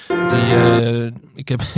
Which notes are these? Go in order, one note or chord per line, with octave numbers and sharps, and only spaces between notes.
F3 F4
C3
F2 F4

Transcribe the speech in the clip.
die, eh, ik, heb,